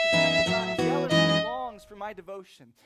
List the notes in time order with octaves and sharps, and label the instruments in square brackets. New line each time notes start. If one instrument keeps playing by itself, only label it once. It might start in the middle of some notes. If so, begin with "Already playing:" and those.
Already playing: [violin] E5
[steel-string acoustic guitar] F#2 E3 B3 D#4 G#4
A2 F#3 B3
E3 B3 F#4
[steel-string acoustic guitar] F#2 E3 G#3 D#4 G#4 [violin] D#5